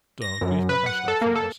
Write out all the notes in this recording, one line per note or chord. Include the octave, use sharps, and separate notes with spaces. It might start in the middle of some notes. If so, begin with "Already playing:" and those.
A#6
F#2
B4
F#5
A4
A#3
A4